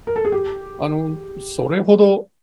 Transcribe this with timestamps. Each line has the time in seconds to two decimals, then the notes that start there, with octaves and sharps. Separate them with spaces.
0.07 A#4
0.16 A4
0.25 G#4
0.32 G4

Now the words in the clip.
あの、それほど